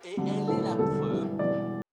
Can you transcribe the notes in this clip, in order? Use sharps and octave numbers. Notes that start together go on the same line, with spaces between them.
D2 D3 G3
B1 A2 E3 A4
E1 D2 D3 G3 A4
G1 G2 E3 G3
E1 E2 E3 G3 D5